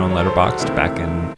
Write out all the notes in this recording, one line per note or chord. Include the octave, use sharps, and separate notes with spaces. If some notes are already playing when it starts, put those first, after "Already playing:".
Already playing: E1 D#2 D#3 F#3
C#5
A4
C5
F#4
C#2 C3 D#3 A3 C4 E4